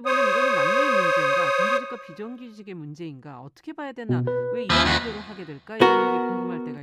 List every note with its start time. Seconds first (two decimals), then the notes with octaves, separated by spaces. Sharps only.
0.06 C5 C#5 D#6
4.09 B2
4.27 B4
4.70 D#2 F3 E4
4.85 F2 F#4
5.81 B3 F#4 A#4